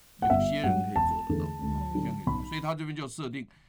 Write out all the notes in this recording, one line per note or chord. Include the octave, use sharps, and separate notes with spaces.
F#5
G1 E5
G2 F#3 F#5
E1 A5
E2 D3 A3
D2
D3 F#3
B1 B5